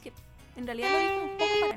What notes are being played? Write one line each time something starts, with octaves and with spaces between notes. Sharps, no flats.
G4
G#4